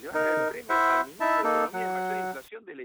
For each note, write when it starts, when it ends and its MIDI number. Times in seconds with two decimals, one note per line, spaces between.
0.14 0.48 63
0.14 0.48 70
0.69 1.01 64
0.69 1.01 72
0.69 1.01 76
0.69 1.01 78
1.20 1.41 63
1.20 1.41 64
1.20 1.41 76
1.20 1.41 81
1.44 1.65 58
1.44 1.65 63
1.44 1.65 69
1.73 2.31 54
1.73 2.31 78